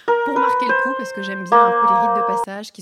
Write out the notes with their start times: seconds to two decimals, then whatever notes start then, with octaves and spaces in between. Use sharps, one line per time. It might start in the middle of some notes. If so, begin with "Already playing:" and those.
0.08 A#4
0.36 B4
0.69 C5
1.52 A#3